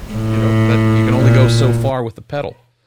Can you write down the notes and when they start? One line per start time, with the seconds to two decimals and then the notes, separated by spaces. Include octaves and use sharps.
0.13 A2
1.16 A#2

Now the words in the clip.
you know, that you can only go so far with the pedal.